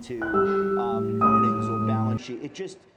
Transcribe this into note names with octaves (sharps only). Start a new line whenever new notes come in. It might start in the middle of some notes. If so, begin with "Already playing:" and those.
F#6
G3 E6
G3
A2
A2 D#6
A2
A2